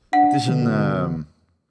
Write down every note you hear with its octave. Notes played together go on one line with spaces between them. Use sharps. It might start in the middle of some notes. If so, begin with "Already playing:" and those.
D4 F#5
B2 D3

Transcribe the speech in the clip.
Het is een ehm,